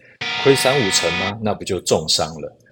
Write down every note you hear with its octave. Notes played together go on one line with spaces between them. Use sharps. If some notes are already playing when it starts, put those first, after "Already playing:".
B3 A#4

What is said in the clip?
亏三五成吗？那不就重伤了？